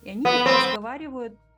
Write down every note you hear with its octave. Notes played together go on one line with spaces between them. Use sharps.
B3
C4